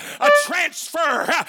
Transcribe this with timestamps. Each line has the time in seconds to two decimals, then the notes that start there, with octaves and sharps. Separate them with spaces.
0.24 D5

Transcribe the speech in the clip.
a transfer